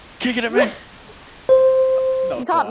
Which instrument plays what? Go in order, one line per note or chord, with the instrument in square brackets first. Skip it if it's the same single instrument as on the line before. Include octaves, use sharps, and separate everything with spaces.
[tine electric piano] C5